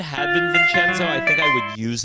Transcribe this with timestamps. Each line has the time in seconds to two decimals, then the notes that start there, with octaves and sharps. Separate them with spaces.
0.18 F4
0.54 F5
0.74 F4
0.88 F#3
1.00 E4
1.27 D5
1.42 C6
1.58 E4